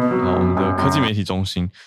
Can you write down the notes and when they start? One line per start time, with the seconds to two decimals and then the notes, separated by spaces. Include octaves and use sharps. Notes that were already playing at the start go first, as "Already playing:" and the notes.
Already playing: B2
0.11 F#3
0.33 F#2
0.57 F#2
0.79 F#2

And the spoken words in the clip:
啊，我们的科技媒体中心。